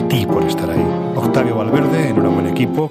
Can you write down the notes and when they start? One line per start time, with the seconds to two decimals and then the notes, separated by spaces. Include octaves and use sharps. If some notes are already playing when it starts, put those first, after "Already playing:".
Already playing: A#2 F3 G#3
0.29 E3 G3 C#4 E4 G4
0.76 C#3 F3 G#3
1.23 A#2 G3 A#3 E4 G4
1.69 C3 G3 C#4 E4 G4
2.16 E3 G#3 C4 F4
2.63 F3 C4